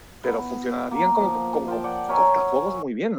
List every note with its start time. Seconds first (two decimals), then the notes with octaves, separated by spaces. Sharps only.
0.24 B3 E4
0.91 A#3
1.20 F3
1.68 F4 G5 A5
1.84 D5 F#5 G5
2.09 A#4 C#5 E5 G#5